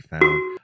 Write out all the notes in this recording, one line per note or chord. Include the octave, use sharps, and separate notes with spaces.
F#4